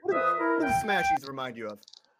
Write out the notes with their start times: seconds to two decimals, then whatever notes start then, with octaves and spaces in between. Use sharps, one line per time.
0.11 F2 B4 E5 D#6
0.39 E4 A#4
0.62 G5
0.88 G5